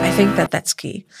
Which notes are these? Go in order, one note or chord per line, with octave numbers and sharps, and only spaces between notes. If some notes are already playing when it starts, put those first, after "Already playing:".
Already playing: C2 C3 E3 E5